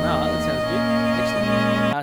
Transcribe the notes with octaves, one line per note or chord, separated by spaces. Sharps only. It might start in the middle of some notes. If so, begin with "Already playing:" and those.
Already playing: E2 D#3 A#3 D#5
A#2 A#3 C#4
A#2 G#3 C#4